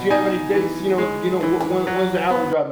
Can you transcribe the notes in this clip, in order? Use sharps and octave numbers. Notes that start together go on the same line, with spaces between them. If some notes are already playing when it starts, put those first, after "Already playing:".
Already playing: B2
D#4 G#5
E3
G#3
E3
F#3
B3